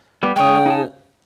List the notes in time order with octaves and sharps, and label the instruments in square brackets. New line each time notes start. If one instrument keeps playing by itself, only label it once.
[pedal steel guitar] G3 B3 G4
[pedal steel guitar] G#3 C#5 D#6 [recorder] G5
[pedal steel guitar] D#4 G#4 A5